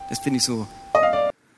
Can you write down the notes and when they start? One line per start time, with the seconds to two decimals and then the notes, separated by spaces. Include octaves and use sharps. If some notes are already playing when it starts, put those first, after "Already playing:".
Already playing: G5
0.95 D#5
1.03 F5
1.13 D5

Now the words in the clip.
Das finde ich so